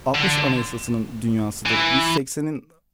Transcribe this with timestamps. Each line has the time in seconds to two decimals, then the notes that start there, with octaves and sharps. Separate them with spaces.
0.15 D3
1.66 E3